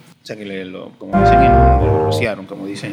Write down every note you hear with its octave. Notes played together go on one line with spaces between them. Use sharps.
A1 G3 F4
C2
D#2 G#2